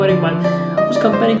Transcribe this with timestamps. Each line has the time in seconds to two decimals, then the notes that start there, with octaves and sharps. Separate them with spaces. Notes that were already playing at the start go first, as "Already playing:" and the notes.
Already playing: D3
0.09 F3 D5
0.44 C4 D5
0.77 G#3 D#5
0.96 D5
1.12 G#3 C5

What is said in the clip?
और एक बात। उस कंपेयरिंग